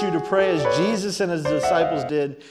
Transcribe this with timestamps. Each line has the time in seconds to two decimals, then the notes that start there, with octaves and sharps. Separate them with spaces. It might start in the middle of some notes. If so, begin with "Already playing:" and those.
Already playing: F#4 G#4
0.38 G4 A4
0.58 D5
0.65 B4 C#5
1.45 C5 D5
1.63 E5 F#5
1.81 D#5 F5